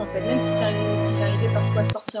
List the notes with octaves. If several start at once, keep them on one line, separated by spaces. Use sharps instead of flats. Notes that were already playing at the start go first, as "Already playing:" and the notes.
Already playing: A1 A2 E3
D#5
C#5